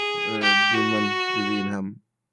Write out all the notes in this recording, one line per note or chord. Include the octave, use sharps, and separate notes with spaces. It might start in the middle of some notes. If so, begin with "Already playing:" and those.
Already playing: G#4
G4
F#4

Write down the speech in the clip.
äh, den man gesehen haben